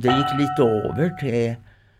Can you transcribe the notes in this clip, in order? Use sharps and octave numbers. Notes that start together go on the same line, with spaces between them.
F#5 E6 A#6 F#7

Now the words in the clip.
det gikk litt over til